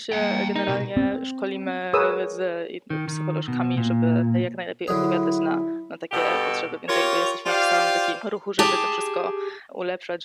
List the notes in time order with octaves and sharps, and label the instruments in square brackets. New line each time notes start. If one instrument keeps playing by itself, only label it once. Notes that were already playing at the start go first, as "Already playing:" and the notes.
[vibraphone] G3 A#3 A#5 [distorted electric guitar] F5 G5
[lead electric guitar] D#4 [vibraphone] G4 A#4
[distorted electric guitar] B2
[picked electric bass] C4
[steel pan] G#4 A#4 B4 C#5 D#6 E6
[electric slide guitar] D#3
D#3
B2
A#2
[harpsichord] D3 F#3 G#4 [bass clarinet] E4
[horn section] G2 B2 B3 G4 A4
F4 G4 A#4 C#5
F4 G4 C5 D5 F5
[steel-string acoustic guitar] G4 G#4 A5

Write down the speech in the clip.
się generalnie szkolimy z psycholożkami, żeby jak najlepiej odpowiadać na, na takie potrzeby, więc jakby jesteśmy w stałym takim ruchu, żeby to wszystko ulepszać,